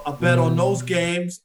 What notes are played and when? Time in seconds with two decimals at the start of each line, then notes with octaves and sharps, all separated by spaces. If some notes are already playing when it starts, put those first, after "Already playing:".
0.20 B2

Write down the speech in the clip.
a, bet on those games,